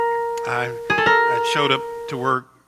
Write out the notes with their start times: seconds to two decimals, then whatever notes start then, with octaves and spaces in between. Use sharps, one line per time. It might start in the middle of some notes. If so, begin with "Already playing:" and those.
Already playing: A#4
0.90 G#4
0.98 A4
1.06 A#4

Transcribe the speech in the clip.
I, I showed up to work